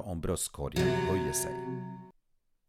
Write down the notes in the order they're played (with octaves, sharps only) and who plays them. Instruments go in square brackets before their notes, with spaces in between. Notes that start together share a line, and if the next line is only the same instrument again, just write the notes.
[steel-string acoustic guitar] C3 F#3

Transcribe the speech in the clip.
om bröstkorgen höjer sig.